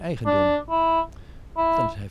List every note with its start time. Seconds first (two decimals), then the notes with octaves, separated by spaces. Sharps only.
0.26 D4
0.70 E4
1.57 E4